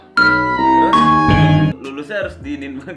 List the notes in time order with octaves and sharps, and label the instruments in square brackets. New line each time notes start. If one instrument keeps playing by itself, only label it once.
[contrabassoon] B1 [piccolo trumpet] B5 [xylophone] F6
[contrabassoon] C2 [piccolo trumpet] A#5
[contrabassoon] D#2 [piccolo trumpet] G#5 [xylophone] C#6
[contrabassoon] G1 [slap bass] G2 D#3